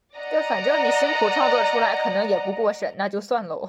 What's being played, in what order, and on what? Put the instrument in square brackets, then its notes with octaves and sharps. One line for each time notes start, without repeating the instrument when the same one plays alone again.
[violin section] D5 D#5 F#5 A#5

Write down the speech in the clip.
就反正你辛苦创作出来，可能也不过审，那就算喽。